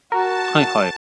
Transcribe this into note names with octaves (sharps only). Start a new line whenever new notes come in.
F#4 A#4 A5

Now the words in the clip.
はいはい。